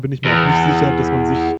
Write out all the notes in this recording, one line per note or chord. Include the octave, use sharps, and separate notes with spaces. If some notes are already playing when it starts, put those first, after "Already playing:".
E2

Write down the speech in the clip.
bin ich mir auch nicht sicher, dass man sich